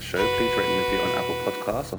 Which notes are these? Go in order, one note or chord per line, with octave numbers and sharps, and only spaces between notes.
F#4 B4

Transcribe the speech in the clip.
show, please rate and review on Apple Podcasts or